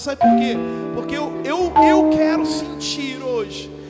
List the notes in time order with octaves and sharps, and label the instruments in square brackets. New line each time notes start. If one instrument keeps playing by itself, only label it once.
[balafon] A#3 F5
[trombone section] D#4 [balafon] A5